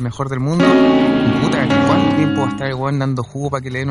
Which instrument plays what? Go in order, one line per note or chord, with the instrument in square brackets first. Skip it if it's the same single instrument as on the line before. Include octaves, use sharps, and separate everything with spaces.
[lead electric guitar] E2 A3 [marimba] C4 F#4 [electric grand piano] C#4 D#5
[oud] G#2 [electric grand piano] C#4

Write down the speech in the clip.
mejor del mundo. Y puta, ¿cuánto tiempo va a estar el weón dando jugo para que le den